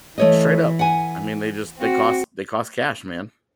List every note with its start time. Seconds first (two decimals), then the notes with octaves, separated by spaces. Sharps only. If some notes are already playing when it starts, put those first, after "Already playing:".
0.18 E3 A3 C#5 D#5
0.79 F#5 G#5
1.78 C4 F#4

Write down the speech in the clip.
straight up. I mean, they just they cost they cost cash, man.